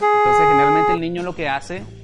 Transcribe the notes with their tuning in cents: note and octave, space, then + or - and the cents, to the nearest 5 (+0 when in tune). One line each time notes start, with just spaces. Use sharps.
G#4 +10